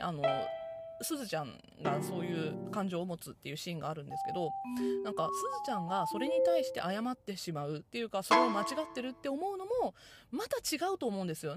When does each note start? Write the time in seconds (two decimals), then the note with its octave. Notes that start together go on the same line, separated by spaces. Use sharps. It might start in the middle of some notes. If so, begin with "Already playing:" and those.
0.24 E5 G5
1.85 A#2 D3 F#3 G3
4.11 G5
4.64 B3
4.80 G4
5.18 C#6
5.52 G#5
5.88 A5
6.11 E4
6.27 C5
8.31 E4 A4 C6 C#6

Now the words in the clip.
あの、すずちゃんがそういう感情を持つっていうシーンがあるんですけど、なんか、すずちゃんがそれに対して謝ってしまうっていうか、それを間違ってるって思うのも、また違うと思うんですよ。